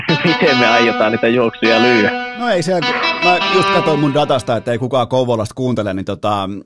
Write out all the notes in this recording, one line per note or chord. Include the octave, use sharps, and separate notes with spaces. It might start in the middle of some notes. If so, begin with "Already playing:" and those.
D4
B3
B3
B3
B3
E4
E4
G3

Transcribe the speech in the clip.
miten me aiotaan niitä juoksuja lyödä. No ei siellä, mä just katsoin mun datasta, että ei kukaan Kouvolasta kuuntele, niin tota,